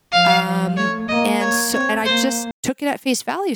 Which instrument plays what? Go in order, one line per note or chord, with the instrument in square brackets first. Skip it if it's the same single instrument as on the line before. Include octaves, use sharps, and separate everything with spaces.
[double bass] F3 [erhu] F5
[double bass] F3
[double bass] A3 [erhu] C#5
[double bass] A#3 [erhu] D#5
[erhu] C#5
[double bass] C4 [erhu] C#5
[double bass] A#3 [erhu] C5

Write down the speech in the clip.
Um, and so, and I just took it at face value.